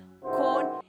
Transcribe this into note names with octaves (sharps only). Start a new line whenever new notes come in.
C#2 C3 D#3 E4 F#4 C5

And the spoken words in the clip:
con